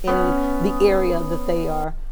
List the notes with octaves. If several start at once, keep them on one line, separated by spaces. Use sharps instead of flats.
B3 C#4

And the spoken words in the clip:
in the area that they are